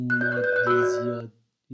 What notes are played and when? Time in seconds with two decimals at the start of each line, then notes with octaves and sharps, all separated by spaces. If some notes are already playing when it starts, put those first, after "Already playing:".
0.10 F#6
0.21 D5 G6
0.32 F#6
0.37 B4
0.44 G6
0.52 D5 F#6
0.67 F#4 E6
0.83 D5
0.98 D5